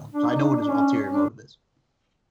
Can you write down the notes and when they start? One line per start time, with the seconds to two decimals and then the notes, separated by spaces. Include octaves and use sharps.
0.13 D4
0.26 D#4
0.40 D4
0.60 D4
0.68 C#4
1.14 D4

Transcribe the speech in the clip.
him. So I know what his ulterior motive is.